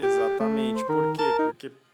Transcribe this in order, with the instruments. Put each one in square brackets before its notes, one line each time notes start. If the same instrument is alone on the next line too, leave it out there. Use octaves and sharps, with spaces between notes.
[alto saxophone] G4
A3
[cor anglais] C5
[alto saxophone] D#3 [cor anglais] A#4
[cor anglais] A#4 [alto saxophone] A5
[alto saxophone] D#4